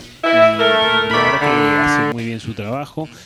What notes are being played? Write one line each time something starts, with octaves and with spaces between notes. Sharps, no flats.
E3 E4
A3 A#4
D#3 A3 D5 B5
D3